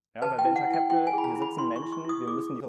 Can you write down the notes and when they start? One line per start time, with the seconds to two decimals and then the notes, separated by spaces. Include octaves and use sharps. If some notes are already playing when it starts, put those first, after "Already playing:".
0.22 B4 A5
0.39 G5
0.44 E4
0.56 F#5
0.67 E4
0.73 G5
0.90 E4 G5
1.07 G#5
1.13 G#4 B5
1.24 A#5
1.36 E4
1.42 B5
1.58 E4 C6
1.76 C#6
1.82 E4
1.92 C#6
2.05 E4 D#6
2.27 G#4 D6